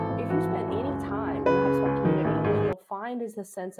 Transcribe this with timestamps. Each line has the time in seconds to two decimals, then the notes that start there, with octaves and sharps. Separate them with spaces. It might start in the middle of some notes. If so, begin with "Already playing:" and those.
Already playing: G#1 E3 A4
0.10 G#1
0.30 E3 F#4
0.49 E3
0.68 F#2
0.88 C#2
1.08 C#3
1.27 C#2
1.46 C#3 B4
1.65 C#3
1.85 C#2
2.05 D#3
2.25 A1
2.44 G#2